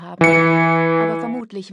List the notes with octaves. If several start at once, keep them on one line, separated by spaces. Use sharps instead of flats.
E3 C#7